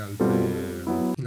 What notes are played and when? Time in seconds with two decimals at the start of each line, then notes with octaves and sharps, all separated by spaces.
0.20 B2 G3 C4 F4 A4
0.87 F#3 B3 E4